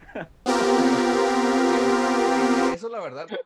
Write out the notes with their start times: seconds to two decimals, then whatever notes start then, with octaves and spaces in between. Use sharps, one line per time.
0.46 B3 C4 F4 G4 A#4